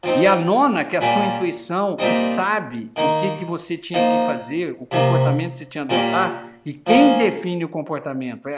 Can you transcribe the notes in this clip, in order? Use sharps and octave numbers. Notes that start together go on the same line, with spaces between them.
F3 C4 D#4
A#2 G3 C#4
A#2 G3 C4 D#4
D#3 A#3 D#4
F3 A#3 D#4
C3 F3 A#3
A#2 G3 C#4
F3 A#3 C#4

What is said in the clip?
E a nona, que é a sua intuição, que sabe o que, que você tinha que fazer, o comportamento que você tinha que adotar, e quem define o comportamento é